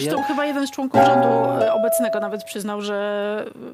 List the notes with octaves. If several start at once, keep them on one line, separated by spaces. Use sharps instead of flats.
G#5
B2 C#4 G4 F5 G#5
E5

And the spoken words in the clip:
Zresztą chyba jeden z członków rządu e, obecnego nawet przyznał, że